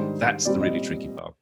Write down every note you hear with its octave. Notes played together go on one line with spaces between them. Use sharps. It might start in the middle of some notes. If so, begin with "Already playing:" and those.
Already playing: G#2 D#3 G3 D4 C5
A#2 G3 C4 D5
D#5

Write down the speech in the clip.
that's the really tricky part.